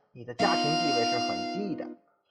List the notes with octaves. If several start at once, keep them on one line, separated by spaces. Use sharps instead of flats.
B3 D#4 F4 F5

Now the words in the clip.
你的家庭地位是很低的。